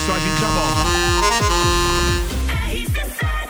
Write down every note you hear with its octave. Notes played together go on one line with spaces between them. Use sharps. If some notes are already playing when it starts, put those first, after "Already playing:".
Already playing: D#3
D#3
F3
G#3
A#3
G#3
F3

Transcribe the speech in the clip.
só, a gente já volta.